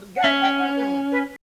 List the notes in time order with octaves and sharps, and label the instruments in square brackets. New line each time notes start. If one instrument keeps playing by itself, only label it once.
[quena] F#5
[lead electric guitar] C#4 [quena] E5
[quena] G5
F#5
B4
B4